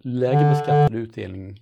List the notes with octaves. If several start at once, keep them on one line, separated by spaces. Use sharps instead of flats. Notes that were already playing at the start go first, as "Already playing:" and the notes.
D3
D3